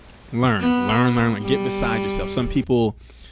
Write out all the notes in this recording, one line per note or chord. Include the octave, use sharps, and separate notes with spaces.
B3
G3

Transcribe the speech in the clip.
Learn, learn, learn. Like get beside yourself. Some people,